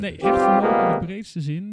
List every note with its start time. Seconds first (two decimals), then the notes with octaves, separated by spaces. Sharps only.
0.23 B1 G3 C4 F4 G4
0.62 C3 G3 G#3 A#3 B3 F4